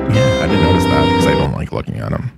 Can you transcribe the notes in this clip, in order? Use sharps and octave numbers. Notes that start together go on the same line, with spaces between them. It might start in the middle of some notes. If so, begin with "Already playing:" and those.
Already playing: C#2 C3 G3 C4 E4
C5
G1 F2 C3 A#4
A#4
E3 G3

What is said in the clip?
Yeah. I didn't notice that because I don't like looking at him.